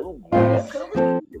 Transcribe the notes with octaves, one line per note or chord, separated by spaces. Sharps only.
A2 A3 C4 F4
F3 C4 A4